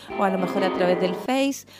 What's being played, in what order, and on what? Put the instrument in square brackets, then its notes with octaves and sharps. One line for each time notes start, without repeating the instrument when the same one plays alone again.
[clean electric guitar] G#2 G4 E5
C#3 F3 C4 G#4 C5
F#3 C4 D4 F#4 A#4 D#5
D3 E3 F#3 G#3 B3 G4